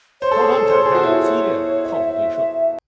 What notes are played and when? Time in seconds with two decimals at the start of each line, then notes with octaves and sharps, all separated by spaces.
0.21 C5 C#5
0.31 A4
0.41 G#4 C#5
0.52 A4
0.63 C#5
0.70 C5
0.77 A4
0.83 G#4 C5
0.95 F#4
1.03 E4 C#5
1.85 E5